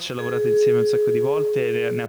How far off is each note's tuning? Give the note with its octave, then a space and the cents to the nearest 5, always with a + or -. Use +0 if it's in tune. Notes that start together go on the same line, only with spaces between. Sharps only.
G#4 +25